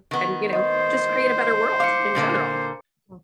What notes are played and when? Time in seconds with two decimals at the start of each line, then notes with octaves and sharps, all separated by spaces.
0.11 D#3 B3
0.53 C5 D#5
1.80 F5 D6 C#7
2.15 A#2 D3 A#3